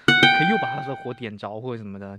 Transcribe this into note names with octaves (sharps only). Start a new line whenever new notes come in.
F#5
G5